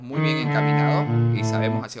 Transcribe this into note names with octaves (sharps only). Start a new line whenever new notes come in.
D#3
D3
A#2
A2